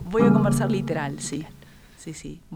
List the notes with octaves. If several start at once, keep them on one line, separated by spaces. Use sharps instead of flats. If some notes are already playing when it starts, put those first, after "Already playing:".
C#3 E3 G3 A3 A#3 G#4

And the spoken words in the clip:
Voy a conversar literal, sí. Sí, sí.